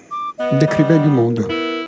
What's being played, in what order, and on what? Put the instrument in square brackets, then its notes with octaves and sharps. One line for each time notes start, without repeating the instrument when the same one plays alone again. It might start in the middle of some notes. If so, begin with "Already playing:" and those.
[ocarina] D6
[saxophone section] B3 [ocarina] D#5
[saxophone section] G3 B3
[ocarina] A#4
[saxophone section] B3 E4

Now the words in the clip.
d'écrivains du monde.